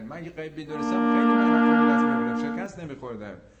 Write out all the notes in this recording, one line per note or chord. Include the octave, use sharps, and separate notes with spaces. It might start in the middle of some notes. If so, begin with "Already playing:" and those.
A#3 D4